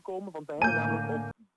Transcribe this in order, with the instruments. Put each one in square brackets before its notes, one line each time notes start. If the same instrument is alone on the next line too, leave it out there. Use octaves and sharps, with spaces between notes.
[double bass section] A2 D3 A#3 [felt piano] G#5 [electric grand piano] G6 D#7